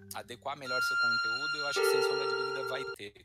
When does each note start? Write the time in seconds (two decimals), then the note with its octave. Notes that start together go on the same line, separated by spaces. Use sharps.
0.66 F6
1.76 G4 A4 A#4